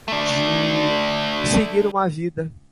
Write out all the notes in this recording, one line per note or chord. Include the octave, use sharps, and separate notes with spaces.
A3 D4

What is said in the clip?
de seguir uma vida